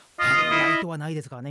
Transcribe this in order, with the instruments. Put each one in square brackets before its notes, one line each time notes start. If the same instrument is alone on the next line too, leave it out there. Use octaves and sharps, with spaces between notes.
[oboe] F4 [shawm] D#5
[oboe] D#6
E4